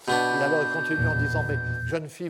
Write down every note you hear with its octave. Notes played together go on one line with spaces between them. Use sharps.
B2 B3 D4 G6
E2 A#2